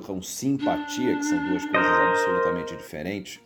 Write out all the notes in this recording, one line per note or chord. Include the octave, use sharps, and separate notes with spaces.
D4
A#4 C5 D#5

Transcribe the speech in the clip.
com simpatia, que são duas coisas absolutamente diferentes.